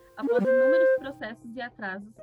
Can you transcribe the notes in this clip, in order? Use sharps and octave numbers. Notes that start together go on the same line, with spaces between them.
C#4
A#4
B4
G3
C5